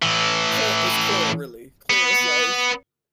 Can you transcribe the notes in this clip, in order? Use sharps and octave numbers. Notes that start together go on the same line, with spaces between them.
A2 E3
B3